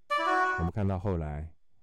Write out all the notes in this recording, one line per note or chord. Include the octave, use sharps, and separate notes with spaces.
D5
E4
F#4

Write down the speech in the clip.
我们看到后来，